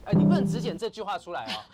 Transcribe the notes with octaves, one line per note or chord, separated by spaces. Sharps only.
E3 G3 D4